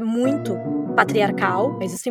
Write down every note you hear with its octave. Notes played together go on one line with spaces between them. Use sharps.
A#2 E5
A#3
D3
F#3 B3
C#3
F#3 B3
A#2 B5
A#3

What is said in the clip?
muito patriarcal. Existem